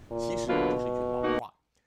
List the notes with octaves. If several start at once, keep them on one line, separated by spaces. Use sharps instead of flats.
A#2
B2 D3 F#3 A#3 F4 B4
A#3 D#4 F#4